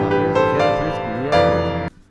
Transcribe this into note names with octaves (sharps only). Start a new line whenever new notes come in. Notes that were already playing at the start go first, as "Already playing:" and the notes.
Already playing: A1 G2 E3 G4 B4
G4 B4
A4 C5
D5 F5
F1 F2 E3 D5 F5